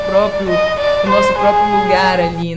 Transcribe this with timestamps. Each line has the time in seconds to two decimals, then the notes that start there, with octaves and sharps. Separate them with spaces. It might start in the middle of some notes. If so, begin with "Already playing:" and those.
Already playing: D5
0.50 D#5
0.80 D5
1.09 C5
1.39 G#4